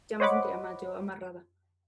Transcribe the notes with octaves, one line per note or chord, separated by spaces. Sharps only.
C5 C#5 D#5 F#5 B5 D6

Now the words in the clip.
Ya me sentiría más yo amarrada.